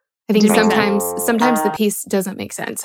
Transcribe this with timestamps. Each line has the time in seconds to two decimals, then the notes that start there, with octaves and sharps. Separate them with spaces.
0.50 F2
1.42 D#3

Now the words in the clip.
I think sometimes, sometimes the peace doesn't make sense.